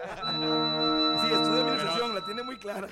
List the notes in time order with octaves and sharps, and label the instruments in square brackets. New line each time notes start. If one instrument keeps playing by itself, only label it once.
[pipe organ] D#3 A#3 [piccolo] E6